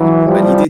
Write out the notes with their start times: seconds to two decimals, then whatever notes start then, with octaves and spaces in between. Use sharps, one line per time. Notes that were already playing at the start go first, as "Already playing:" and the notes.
Already playing: E3 F#3
0.26 F3 G3